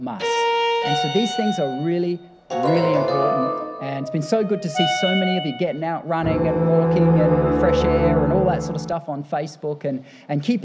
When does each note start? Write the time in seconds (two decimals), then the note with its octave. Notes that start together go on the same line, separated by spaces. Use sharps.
0.20 A#4
0.84 F#5
2.50 C3 C#4 F#4 C#5 F5
2.63 B2 D4 A#4 C5 E5 B5 C6
2.75 A2 C5 C#5
2.93 E3 A3 B3
3.08 F4 A4 D6 D#6
3.44 D#4
4.05 D#5
4.74 F#5
6.22 D2 E3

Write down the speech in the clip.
musts. And so these things are really, really important. And it's been so good to see so many of you getting out running and walking and fresh air and all that sort of stuff on Facebook and, and keep